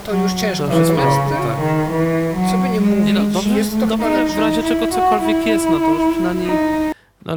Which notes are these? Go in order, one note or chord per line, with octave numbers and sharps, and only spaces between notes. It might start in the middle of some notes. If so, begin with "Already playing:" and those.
F#3
E3
C#3
C#3
D#3
E3
F#3
G#3
G#3
A3
D#4
D#4
E4
F#4
E4
D#4